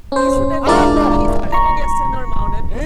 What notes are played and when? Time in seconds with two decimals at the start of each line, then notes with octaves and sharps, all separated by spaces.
0.12 C#4 C5
0.67 G#3 D4 E4 F4 A#4 D5
1.52 A#5 C#6